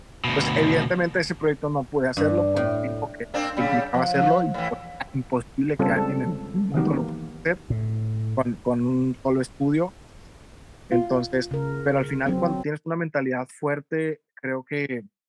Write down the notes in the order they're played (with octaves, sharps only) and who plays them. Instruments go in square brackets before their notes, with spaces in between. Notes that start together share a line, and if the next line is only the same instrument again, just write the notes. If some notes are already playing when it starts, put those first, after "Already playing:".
[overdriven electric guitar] D2 B2
[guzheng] G2
A2
[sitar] A#3 C4 D4
C#3 G3
F3
F3
A2 E3
[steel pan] C#3 G3 C4 F4 A4 C#5
G#3 A4
D#3 E3 F#3 B3 G4
A#3
[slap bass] A2
[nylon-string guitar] F4
[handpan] C#3 A#4
F#3 C4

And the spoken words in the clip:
Pues evidentemente ese proyecto no pude hacerlo por el tiempo que implicaba hacerlo y porque era imposible que alguien en el mundo lo pueda hacer con, con un solo estudio. Entonces, pero al final cuando tienes una mentalidad fuerte, creo que